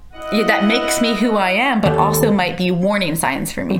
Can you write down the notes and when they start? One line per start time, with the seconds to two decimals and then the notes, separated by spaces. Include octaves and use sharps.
0.16 E4 D#5 F#5
1.86 D#2 A4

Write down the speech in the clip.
that makes me who I am, but also might be warning signs for me.